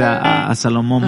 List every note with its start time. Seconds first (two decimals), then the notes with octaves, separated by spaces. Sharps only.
0.01 C#4
0.24 D4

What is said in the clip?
a, a Salomón,